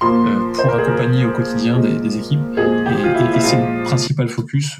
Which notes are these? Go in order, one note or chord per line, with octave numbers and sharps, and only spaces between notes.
A#2 F3 A#3 C6
C5
A#4
G#4
A#2 F3 A#3 A#4
A#2 F3 G#3
A#2 F3 G#3 G#4
G4
F4
E4
E4
A#2 F3 G#3 F4